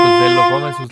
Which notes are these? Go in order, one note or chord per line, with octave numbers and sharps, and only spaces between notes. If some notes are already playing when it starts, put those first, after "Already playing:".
Already playing: F4